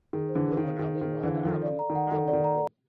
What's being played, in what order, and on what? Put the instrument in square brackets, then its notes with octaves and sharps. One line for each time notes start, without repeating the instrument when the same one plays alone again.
[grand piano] D#3 [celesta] G#4
[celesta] C5
[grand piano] D3 E3
[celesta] G#4
[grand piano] D#3
[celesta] F5
[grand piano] D#3 [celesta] G#4
[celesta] C5
[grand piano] D#3
[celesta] G#4
[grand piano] D3 E3
[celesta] F5
[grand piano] D#3 F3 [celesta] A4
[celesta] D5
A#5
[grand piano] D#3
[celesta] F#5
[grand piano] D#3 [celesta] A4
[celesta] D5
[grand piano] D#3
[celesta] A#5